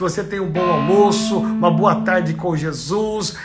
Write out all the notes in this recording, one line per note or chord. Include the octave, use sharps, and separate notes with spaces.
A3 C6